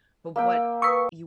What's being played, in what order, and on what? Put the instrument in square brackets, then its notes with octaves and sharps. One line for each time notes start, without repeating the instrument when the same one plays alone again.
[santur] A#3 E5 G5
[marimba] B4 D#6 E6 [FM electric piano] C#6